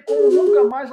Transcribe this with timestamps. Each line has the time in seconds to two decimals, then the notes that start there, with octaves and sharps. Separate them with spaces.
0.08 A4
0.19 G#4
0.30 F#4
0.47 G#4